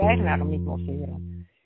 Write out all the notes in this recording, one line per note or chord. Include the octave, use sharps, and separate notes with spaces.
F2